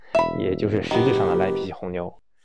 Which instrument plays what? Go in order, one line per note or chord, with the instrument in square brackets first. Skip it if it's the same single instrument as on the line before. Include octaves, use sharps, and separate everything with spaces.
[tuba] E1 [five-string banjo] E5 B5
[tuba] F#1 [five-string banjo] D#3 B3 [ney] G4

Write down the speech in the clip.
也就是实质上的莱比锡红牛。